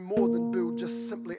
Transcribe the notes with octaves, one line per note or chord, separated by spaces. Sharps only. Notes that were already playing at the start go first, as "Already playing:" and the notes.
A#3